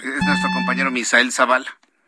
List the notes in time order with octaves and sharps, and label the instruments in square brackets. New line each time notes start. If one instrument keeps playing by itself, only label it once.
[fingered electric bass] F#3 [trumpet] A5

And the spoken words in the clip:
es nuestro compañero Misael Zavala.